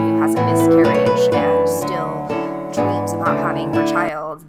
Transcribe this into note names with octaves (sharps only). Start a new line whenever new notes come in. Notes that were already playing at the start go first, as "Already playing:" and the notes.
Already playing: A2 E3 A3 C#4 E4
A2 E3 B3 E4
B4
B2 F#3 A3 C#4 B4
C#5
B4
F#2 E3 A3 D4 B4
D2 D3 F#3
D3 F#3 C#4 E4 A4
G#2 E3 B3 D4 G#4
D2 C#3 E3 A3 D4
D3 A3 E4